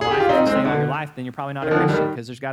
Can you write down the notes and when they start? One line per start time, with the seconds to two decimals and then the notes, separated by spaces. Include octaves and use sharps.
0.01 G#4
0.11 G4
0.20 F4
0.29 C4 D#4
0.47 G#3 C4
0.65 D3
1.62 D#3
1.71 D3 F3
1.89 D#3 G3